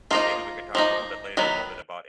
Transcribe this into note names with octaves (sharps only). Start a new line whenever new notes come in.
F3 A#3 D#4 F4
F3 A#3 D#4
D#3 F#3 B3